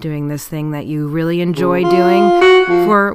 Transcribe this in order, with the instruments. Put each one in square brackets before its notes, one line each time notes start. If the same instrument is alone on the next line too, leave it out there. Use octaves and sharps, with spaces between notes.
[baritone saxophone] C#3
F4
F#4
F3